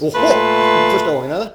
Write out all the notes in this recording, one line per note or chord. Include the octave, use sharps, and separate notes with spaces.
A#2 A3 B4 A5 C6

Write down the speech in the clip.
Oho! Första gången eller?